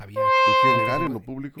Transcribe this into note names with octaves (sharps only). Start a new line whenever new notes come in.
C5